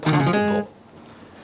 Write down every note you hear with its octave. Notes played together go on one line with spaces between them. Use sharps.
D#3
D3
C#3
F3
G#3